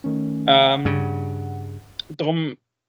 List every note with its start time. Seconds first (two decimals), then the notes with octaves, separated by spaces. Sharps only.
0.04 D#3 A3 C#4
0.52 F#5
0.85 G2 C#3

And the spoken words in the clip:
Ähm, darum